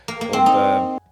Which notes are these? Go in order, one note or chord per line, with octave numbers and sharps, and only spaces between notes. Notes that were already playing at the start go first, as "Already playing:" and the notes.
A#3
A#3
C4
D#4